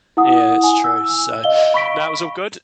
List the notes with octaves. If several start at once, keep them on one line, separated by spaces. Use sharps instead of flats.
E4 F#5 D#6
G#5
E6
D#5 F5 G7
B5 C#6 B6 D7